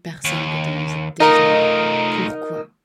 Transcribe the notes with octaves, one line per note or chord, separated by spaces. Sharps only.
D#2
A3 D#4 F4 A#4 D#5